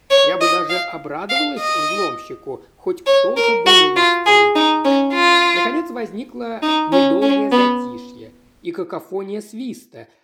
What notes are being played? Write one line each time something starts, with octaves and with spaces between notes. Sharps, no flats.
C#5
D#5
F5
F5
D#5
C#5
A#4
F#4
F4
G#4
D#4
C#4
F4
D#4
C#4
C#4
B3